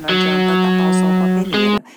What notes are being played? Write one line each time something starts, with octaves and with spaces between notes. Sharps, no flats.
F#3
G#3